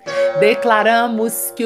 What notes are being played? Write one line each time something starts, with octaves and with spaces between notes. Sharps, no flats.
A#2 C#5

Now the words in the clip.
Declaramos que